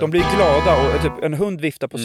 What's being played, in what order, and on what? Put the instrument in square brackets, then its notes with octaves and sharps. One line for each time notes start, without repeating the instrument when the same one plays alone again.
[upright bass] D2 D#3 [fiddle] B3 [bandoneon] E4 G#4 [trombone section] G4
[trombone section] B2 F#3